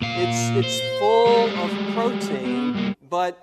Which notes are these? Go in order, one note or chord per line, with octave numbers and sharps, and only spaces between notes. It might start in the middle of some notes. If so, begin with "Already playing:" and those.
A#2 F5
C5
G3 G#3
B2
G2 A#3